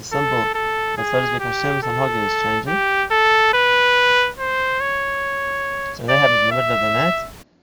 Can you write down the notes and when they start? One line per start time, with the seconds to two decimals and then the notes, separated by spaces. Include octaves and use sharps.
0.13 A4
0.55 A4
0.98 G#4
1.40 G4
1.83 A4
2.68 G4
3.11 A4
3.54 B4
4.39 C5
4.81 C#5
6.09 D5
6.52 E5